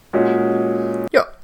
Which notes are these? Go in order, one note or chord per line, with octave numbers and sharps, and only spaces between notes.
A#2 G#3 C#4 F#4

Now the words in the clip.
Ja,